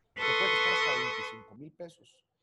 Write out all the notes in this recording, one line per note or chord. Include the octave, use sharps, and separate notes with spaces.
A4 B4 C6 C#6 D#6